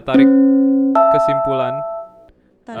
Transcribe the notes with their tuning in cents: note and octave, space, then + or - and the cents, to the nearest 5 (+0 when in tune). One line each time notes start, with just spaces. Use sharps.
C#4 -30 C5 -35
E5 +20 A5 +0 E6 +0